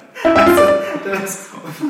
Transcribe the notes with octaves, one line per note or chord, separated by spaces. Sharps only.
E4
E5
F4
D5
D5